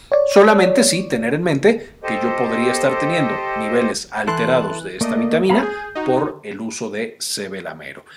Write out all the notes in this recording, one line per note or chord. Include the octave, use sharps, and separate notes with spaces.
C#5 D5
G4 A4 C5 D#5
E3 E4 A4 C6 F#6
A3 A#3 D5 D#5
A3 B3 C#4 F5 A#5 B5
G#4 G6
D#4 F#4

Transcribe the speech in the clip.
Solamente sí tener en mente que yo podría estar teniendo niveles alterados de esta vitamina por el uso de cebelamero.